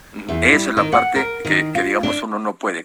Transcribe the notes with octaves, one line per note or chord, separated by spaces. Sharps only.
E2
G3
D#3
F#5
A#4
D#3
F4
D4